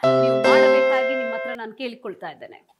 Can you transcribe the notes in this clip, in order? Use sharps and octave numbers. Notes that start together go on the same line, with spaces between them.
C3 E5
A3 C4 G4 C5 E5